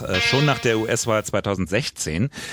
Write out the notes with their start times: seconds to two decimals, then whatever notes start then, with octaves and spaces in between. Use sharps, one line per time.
0.14 A#3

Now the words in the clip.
Äh, schon nach der US-Wahl 2016